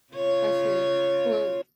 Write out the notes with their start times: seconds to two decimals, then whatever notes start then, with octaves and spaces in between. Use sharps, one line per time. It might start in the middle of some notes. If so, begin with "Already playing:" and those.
0.14 C#3 F4 C#5